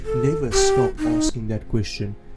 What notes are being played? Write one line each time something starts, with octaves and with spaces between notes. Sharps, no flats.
A4
G4
D#4